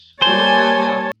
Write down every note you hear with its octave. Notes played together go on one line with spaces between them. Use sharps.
G3 A#3 C5 C#5 G#5 A5